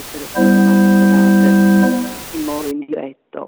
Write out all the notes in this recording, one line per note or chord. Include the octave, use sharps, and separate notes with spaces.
G3 B3 E4 C5